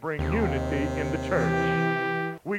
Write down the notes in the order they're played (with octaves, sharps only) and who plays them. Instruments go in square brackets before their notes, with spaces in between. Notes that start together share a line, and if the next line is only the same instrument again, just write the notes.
[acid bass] D#2 [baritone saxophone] C3
[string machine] E3 [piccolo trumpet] G4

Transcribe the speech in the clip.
bring unity in the church. We